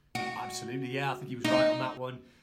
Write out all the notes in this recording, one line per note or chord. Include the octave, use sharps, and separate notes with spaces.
F#4
D#4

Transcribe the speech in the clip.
Absolutely, yeah. I think he was right on that one.